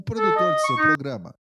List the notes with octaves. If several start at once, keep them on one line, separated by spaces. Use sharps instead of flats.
A4
D#5
C#6
D#4